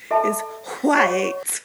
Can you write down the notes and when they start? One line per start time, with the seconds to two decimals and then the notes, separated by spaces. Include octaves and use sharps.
0.11 A4 E5 A5
0.97 G4 C#5 F#5 C#6